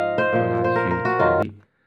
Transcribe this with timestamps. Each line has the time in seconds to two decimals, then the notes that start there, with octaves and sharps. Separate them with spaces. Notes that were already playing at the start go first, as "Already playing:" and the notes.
Already playing: G#2 F3 D#5 F5
0.18 C5
0.33 A#2 F3
0.64 C5
0.76 A#4
0.91 A#4
1.05 F#4
1.19 D#3 F#3 F4